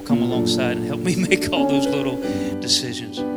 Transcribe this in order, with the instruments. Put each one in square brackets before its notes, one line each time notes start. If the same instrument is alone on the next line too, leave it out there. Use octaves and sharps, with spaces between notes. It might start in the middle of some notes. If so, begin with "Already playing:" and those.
[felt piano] A#2
C#4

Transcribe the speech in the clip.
come alongside and help me make all those little decisions.